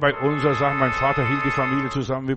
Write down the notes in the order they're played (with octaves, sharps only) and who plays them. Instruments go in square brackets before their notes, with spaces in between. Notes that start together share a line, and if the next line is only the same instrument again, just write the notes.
[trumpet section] G#3 A4 C#5 C6 D#6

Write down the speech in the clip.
bei unserer Sache. Mein Vater hielt die Familie zusammen, wir